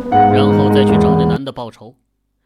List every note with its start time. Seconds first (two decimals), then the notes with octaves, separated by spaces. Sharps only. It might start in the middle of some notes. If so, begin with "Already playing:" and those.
Already playing: B3
0.11 G#2 F#5
0.31 G#2
0.51 D#3
0.70 G#3
0.89 E2
1.09 E2